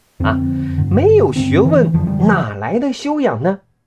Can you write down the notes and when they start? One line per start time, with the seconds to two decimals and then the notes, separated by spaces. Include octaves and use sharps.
0.20 F2 D3 C4
0.78 G2 D3
1.36 G2 D3 C4
1.65 E3
1.94 F2 D3 F3
2.07 G3
2.20 F3